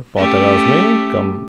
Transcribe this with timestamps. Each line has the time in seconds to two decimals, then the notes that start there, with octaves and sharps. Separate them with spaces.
0.16 A3 C#4 G4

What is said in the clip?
պատերազմին կամ